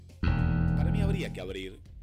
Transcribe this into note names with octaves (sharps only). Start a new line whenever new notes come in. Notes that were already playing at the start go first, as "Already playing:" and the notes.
E1 D#2